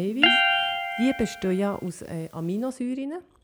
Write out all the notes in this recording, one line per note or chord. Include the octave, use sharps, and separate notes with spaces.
F5 G5